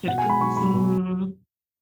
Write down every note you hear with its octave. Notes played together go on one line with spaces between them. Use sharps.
B2 F#5
G#5
G#3
B5
B1 C#6
B1 B5
B2